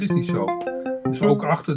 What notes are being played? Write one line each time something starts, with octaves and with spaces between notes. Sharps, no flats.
F3
F3
F4
C4
C4
C3
G#3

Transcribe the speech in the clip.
is niet zo. Dus ook achter